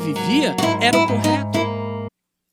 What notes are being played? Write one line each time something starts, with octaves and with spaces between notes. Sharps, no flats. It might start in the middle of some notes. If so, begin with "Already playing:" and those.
Already playing: G#2 A#3
F#3
F#4
G#2 E4
E4
G#2
D#4
A#3 E4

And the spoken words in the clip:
vivia era o correto.